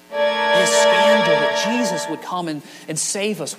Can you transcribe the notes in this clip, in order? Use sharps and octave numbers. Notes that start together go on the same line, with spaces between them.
A3 A#4 D5 G#6